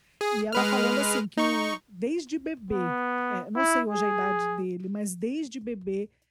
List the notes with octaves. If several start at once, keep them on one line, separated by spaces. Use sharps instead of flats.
G#4
G#3 B4 F6
D#4 C#6
B3
E4
G#4